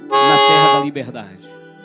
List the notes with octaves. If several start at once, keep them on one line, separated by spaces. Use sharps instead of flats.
G#4 C#5